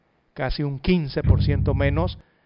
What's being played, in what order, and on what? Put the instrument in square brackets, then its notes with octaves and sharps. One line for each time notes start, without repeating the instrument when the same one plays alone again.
[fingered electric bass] E1 C2 G2 D3